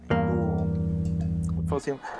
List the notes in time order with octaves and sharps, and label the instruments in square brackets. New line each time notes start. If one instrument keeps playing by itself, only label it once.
[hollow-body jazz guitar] E2 G2 A#3